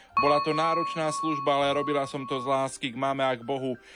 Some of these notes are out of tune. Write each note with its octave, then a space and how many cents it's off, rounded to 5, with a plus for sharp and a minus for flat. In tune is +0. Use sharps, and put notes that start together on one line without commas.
C#6 -5